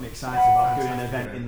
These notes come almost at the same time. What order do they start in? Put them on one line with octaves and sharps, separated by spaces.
F#5 D5 B5